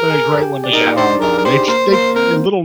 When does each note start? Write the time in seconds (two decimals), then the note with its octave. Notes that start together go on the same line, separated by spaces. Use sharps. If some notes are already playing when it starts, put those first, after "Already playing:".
Already playing: G#4 A#4
0.11 G#4 G#5
0.42 G4 G5
0.64 D5
0.73 D#4 A#4 D#5
0.97 D4 C5 D5
1.22 G#4 A#4
1.38 A#4
1.45 G4 C5
1.68 A#3 A#4 C5
1.92 A#3 A#4 C5
2.16 C4 A#4 C5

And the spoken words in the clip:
been a great one to yeah. go out on. They they eh, Little